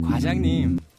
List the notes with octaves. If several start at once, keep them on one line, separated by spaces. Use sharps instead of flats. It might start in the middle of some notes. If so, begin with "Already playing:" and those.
Already playing: E2
C#3
F2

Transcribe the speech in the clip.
과장님.